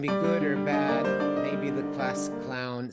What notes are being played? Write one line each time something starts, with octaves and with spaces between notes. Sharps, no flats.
G3 D5
G3
D3
G3
D3 D#5
A#3 D5
G3 C5
D3 D5
D3 D#5
G3
D3
D3
G3 D5
D3
A#3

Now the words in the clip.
be good or bad maybe the class clown